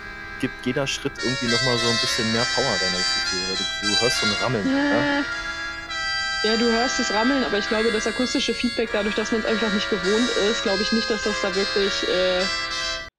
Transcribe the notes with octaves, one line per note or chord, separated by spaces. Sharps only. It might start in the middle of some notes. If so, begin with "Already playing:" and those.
Already playing: G#3 E4 G4
A#4 C#5
C5 E5
G3 C4 F4 C5 E5
A#4 C#5
E5 G5
E5 G5
F5 G#5
E5 G5
E5 G5
A#3 C#4 E4 C#5 F5
G4 A#4
F5 G#5
E5 G5
G#3 C4 E4 G4
C#5 F5
G3 A#3 E4 G4 A#4 C#5
A#4 C#5
A#4 C#5
G#4 C5
G3 A#3 E4 G4 G#4 C5
G#4 C5
A#4 C#5
C5 E5
C5 E5